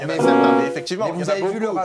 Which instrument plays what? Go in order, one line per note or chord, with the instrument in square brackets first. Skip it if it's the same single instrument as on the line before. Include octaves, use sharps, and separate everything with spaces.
[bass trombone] B2 [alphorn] A#3 [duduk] C#4 [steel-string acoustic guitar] F4 B4 F5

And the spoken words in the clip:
Il y en a certains, mais effectivement, vous avez vu le rapport.